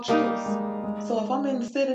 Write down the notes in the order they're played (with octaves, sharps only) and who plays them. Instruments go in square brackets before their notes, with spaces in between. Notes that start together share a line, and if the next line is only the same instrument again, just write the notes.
[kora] G3 A#3 D#4
[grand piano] G#3
G#3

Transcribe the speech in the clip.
truths. So if I'm in the city